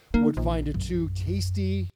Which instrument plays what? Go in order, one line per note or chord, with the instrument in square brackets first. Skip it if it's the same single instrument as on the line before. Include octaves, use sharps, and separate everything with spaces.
[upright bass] D#3 D#4 [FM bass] A#3
[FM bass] A#1
[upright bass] F#2